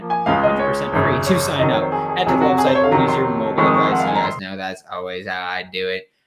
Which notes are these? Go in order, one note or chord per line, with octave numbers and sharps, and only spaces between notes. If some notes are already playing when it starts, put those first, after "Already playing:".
Already playing: F3 A#3
G#5
C#2 C#3 G#3 F5
D#5
C#5
G#1 F#2 C#3 C#5
C#5
F2 D#3 F#3 D#5
C#5
C5
G#4
G#4
F1 F2 C3 F#3 G#4
F#4
G#4
C5
C#5
F5
F2 C3 D#3 F#3 A#5
C6
F1 F2 D#3 G#3 C#6
D#6
C#6
C6
F#5
F5
G#5
A#5
C6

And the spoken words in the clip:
100% free to sign up. Head to the website or use your mobile device. You guys know that's always how I do it